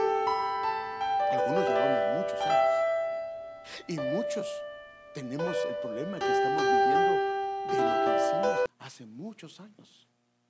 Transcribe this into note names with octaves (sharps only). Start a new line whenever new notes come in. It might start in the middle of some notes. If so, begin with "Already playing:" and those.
Already playing: G4 A4
B5
A5
G5
D5
B4
G4
E5
D5
G5
E5
D5
B4
D5
G4
G4
G4
G4
E4
G4
D5
B4